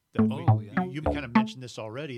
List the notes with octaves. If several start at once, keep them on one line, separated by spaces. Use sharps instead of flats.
A2
A2
F#3
D2
A3